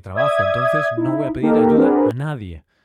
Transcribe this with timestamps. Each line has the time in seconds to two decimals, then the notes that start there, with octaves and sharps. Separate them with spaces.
0.14 D5 E5 D#6 G#6
0.97 D#4 E4
1.42 A#3 D#4 G4 A4 A#4
1.77 C4 D4 F#4 G#4 A#4 B4